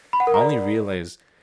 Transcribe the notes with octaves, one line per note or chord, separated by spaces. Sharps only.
B5
F#5
A#4
A#5
D5